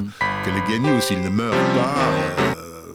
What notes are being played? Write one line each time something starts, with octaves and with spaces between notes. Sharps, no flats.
G1 B5 B6
G4 C5
C3 F3 G3 C4 C#4
D#2 D#3 C4
E2 C3 F#3 A3 C#4